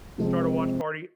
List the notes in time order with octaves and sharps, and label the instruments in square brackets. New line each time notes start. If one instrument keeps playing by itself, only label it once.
[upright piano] C3 F3 G#3 C4